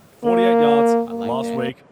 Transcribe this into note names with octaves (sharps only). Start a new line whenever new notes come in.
A#3
A#3